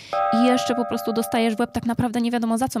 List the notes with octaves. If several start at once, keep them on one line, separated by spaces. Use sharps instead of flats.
D5 F5 G5 D#6 E6